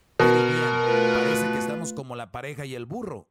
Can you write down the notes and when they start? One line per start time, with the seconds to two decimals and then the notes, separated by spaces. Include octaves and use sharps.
0.19 B2 A#4
0.85 A3 F4 B4